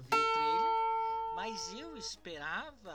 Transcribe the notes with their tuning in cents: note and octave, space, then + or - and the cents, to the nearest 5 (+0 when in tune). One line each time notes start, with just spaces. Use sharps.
A4 +35